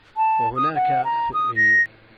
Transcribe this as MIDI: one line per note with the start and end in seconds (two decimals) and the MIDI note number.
0.17 0.49 81
0.56 0.69 87
0.75 1.02 78
1.05 1.32 82
1.33 1.51 87
1.56 1.82 94